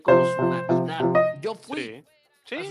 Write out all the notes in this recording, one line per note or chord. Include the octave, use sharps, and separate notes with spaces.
C3 F3 C5
C3 F3
C3 F3
C3 F3
D#5